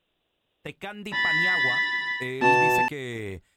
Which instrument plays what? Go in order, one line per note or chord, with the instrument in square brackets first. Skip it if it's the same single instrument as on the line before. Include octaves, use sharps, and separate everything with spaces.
[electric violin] B5 A6
[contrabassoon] B2 [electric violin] A5